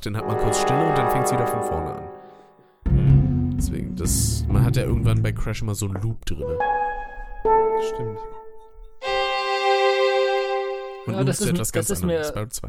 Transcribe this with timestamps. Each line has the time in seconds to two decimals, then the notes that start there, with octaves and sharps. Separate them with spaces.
0.18 G#1 G3 F#4 G#4
2.86 C#3 F3
3.07 F2 B3
3.58 F#3
4.05 D1
4.53 B2 E4
4.89 A1
6.42 B4
6.60 G#5
7.45 A4
9.02 G4 C5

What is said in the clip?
Dann hat man kurz Stille und dann fängt's wieder von vorne an. Mhm. Deswegen, das, man hat ja irgendwann bei Crash immer so einen Loop drinne. Stimmt. Und Ja, das ist, etwas ganz das, ist anderem, mir, Spyro 2.